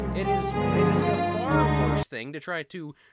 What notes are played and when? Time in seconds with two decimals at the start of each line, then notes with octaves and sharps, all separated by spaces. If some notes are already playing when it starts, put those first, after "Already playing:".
Already playing: C2 C3 F3 G#3
0.21 G4
0.52 G2 D3 F3 G#3 B3 G#4
1.01 F4
1.47 D2 D3 G#3 D#4